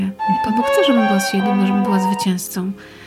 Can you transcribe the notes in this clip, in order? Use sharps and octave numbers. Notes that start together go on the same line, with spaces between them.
A5
C#5
G5
B3
A#5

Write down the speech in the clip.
I mhm. Pan Bóg chce, żebym była z siebie dumna, żebym była zwycięzcą.